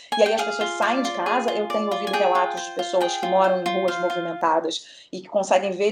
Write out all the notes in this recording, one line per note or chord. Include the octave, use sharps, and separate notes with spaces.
G#5
G5
G#4 F5
F4
D5
F4
G#4
F4
D5
F4
G#5
G#4 G5
F4
C5
F4
G#4 G5
F4
C5
F4
C5 F5
F4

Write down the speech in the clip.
e aí as pessoas saem de casa. Eu tenho ouvido relatos de pessoas que moram em ruas movimentadas e que conseguem ver